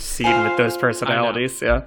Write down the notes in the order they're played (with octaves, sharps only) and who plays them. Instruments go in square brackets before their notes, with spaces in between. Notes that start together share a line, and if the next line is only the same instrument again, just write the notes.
[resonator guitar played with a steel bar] F4 C5 G#5